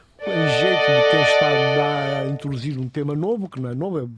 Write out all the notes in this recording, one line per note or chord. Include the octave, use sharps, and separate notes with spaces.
A4 D5 D#5 F#5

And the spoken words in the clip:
em jeito de quem está a introduzir um tema novo, que não é novo, é